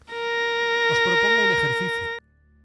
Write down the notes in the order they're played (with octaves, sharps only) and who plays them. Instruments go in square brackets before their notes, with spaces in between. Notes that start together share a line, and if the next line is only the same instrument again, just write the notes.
[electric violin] A#4 A#6